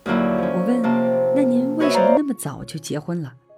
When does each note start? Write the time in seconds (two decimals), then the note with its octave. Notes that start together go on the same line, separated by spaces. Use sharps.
0.06 D#2 D3 F#3 A#3 E4
0.38 F3 C#4
0.83 C3 A#3 A5
1.80 F#4 B4 C#5 D#5 E5
1.94 C5 D5 F5 A#5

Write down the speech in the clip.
我问：“那您为什么那么早就结婚了？